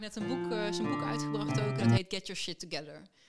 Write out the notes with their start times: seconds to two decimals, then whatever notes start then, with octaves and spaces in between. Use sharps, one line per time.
0.21 F3
0.84 D3
1.48 C3
1.81 A#2